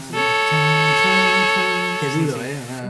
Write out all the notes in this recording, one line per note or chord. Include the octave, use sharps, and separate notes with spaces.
A4 C#5